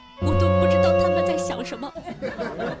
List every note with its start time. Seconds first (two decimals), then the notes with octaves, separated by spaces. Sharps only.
0.22 F#2 F3 C#5